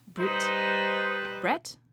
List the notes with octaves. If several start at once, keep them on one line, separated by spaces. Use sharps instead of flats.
G3 D#4 B4 C5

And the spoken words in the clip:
Brit? Brett?